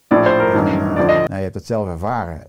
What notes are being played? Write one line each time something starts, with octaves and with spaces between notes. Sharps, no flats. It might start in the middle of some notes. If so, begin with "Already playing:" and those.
A#1 A2 F3 D5
C5
A#4
A1 G2 D#3
D2 D3 F3 D5
D#5